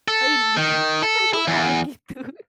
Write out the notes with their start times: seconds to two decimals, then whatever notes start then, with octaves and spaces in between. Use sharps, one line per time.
0.08 A4
0.57 D#3
1.02 A4
1.34 E4
1.48 E2